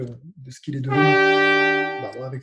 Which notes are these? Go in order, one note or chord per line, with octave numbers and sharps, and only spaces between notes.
D#3 D4 F#4 G4